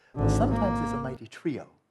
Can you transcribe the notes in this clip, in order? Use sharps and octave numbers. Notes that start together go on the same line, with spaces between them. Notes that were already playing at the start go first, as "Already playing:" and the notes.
G#1 D3
A#3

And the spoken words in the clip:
But sometimes it's a mighty trio,